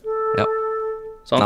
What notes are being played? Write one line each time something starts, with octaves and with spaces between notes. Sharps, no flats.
A4